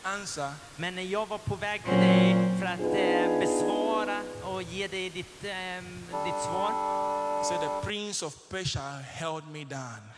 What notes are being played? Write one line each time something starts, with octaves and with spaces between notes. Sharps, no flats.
A#2 F#3 C4 C#4
B3 D4 D#4 F4 G#4
G3 D4 A4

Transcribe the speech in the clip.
answer, Men när jag var på väg till dig för att eh, besvara och ge dig ditt, eh, ditt svar he said, The prince of Persia held me down.